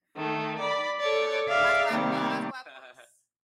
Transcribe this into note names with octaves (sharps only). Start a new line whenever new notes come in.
D#3 A3
D5 B5
A4 C#5 D5
G#4 D5 E5 F5
C3 D#3 G3 A#3